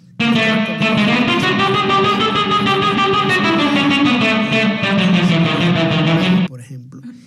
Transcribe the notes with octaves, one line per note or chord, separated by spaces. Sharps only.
A#3
A3
A3
G#3
A#3
B3
F4
F#4
G4
G#4
G4
G#4
A4
G#4
G#4
G4
G#4
G4
G#4
F#4
E4
D4
C#4
C#4
B3
A3
A3
G3
F#3
F3
E3
D#3
F3
E3
D#3
E3
F#3